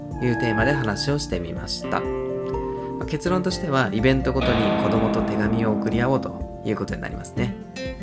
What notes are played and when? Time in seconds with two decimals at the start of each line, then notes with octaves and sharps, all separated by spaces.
0.14 A#3 E4 A4 G#5
1.84 C3
4.41 G#3 C4 E4 A#4 D5 D#5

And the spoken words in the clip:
いうテーマで話をしてみました。ま、結論としてはイベントごとに子供と手紙を送り合おうということになりますね。